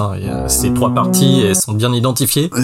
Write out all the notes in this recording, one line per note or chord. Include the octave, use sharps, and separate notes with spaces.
C2
B2
F#3